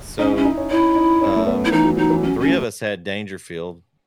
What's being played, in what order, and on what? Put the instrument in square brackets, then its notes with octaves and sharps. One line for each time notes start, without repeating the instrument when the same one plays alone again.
[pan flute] C#4 [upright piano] D#4
[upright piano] E4
[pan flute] C#4
[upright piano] D#4
C#4
[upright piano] C#4 [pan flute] E4
[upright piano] D#4
C#4
A3
B3
[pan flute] E4
[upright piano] E3 [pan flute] D#4
[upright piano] F#3
[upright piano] F#3 [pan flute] D#4
[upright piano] E3
[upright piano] F#3 [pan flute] C#4
[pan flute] C#4
[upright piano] A3